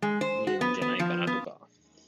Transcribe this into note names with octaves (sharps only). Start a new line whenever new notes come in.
G#3
C5
F#4
B3
B3
F3
B3